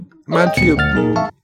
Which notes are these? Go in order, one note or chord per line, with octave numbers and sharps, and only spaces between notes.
A4 C#5 D#5 E5
D#5 G5
G#1 D2 A#2 B3 C#7
D2 D3 F#5 F6 A6
D#4 G#4 A#4
E5 F5 A5 C#6